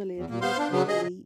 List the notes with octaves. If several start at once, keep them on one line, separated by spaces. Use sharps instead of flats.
E2
A#2 A#3
B3 C5 F5 C6
D4
C#3 F#3 B3
G#4 D#5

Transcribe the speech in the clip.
a leerles hoy,